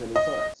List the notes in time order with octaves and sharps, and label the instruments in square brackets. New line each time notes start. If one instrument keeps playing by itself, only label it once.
[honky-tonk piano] D#5